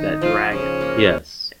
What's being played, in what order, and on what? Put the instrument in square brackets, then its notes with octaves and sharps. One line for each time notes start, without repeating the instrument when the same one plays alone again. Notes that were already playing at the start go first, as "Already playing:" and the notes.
Already playing: [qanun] D#3 D#4
[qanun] F3 [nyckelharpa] F4
[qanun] C#3 [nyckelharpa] C#4
[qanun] A#3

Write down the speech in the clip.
that dragon. Yes,